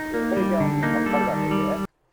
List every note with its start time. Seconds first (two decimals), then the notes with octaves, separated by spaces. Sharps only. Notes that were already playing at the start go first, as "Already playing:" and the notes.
Already playing: D#4
0.14 A#3
0.37 G3
0.60 D3
0.83 A#3 D#4
1.06 G3 A4
1.29 D#3
1.51 G3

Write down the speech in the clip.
그 해경 경찰관에게